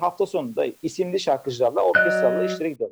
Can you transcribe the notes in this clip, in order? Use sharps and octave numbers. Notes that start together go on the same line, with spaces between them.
F#3 D5 D#5 F#6